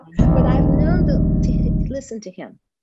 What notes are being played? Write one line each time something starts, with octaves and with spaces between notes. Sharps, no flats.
E1 A#1 D#2